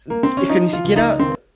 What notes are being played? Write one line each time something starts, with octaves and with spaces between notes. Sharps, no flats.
A#3
C4
C#4
F3 D#4
F4
C#2
D#4
D#3 C4